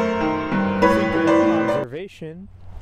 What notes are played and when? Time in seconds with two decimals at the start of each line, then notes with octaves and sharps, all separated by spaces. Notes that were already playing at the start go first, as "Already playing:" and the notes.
Already playing: F#2 A3 A#4 C5
0.21 D#3
0.52 G2
0.82 A2 B4 C#5
1.12 E3
1.27 C5 D5
1.42 A2
1.68 D5